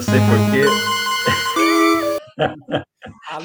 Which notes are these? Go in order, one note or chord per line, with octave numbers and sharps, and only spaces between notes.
G#2 G#3
A#4 C6 F#6
E4 G#4 D6 C#7
D5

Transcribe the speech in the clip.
sei porquê. Fala